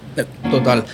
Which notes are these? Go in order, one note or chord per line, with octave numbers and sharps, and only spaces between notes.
F#3 A#3 C#4 F4 A4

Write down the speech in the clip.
Eh, Total.